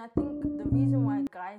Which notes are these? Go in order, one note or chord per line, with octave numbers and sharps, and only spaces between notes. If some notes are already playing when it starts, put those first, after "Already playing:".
D4
D4
D4
B2 C#4